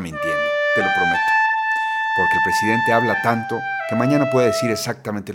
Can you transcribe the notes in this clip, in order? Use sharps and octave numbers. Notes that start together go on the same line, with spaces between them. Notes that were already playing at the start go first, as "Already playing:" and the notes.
D5
G5
A5
A5
A5
G5
E5